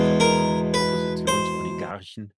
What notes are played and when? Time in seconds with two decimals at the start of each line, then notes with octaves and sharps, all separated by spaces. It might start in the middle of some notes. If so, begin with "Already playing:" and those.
Already playing: E2 B2 G#3
0.20 A#4
0.74 B4
1.27 C5